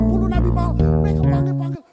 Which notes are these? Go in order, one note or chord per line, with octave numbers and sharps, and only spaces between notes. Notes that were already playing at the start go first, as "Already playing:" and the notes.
Already playing: A#1 A3
A#1
D#2
C#3